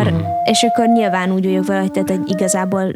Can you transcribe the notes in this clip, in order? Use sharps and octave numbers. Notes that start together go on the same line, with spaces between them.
E3
F5
D4
D#5